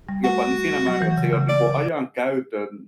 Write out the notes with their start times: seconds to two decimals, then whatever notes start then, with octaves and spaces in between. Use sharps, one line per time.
0.09 G3
0.24 A3 F#4
0.87 F#3
1.02 E3
1.18 C#3
1.33 C#3
1.49 D5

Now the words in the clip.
jopa niin siinä määrin, että se ei ole niin kuin ajan käytön